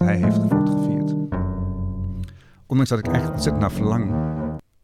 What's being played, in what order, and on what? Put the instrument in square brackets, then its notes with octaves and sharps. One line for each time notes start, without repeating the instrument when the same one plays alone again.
[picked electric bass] F3
A2 F3 G#3 A3
C3 D#3 G3 D4
F1 F#2
[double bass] E2 D#3
D2
F#1
D#2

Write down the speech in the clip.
hij heeft gefotografeerd. Ondanks dat ik eigenlijk ontzettend naar verlang